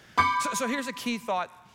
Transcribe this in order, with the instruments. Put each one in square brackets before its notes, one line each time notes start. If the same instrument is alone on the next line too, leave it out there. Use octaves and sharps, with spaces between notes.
[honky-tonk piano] B5 D6 G6 C#7